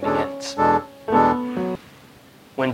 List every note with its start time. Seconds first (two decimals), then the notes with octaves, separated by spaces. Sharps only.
0.02 E2 B2 G#3 C#4 D4 A4
0.57 E2 B2 G#3 D4 A4
1.08 A3
1.12 E2 B2 G#3 B3 D4 A4
1.57 F#3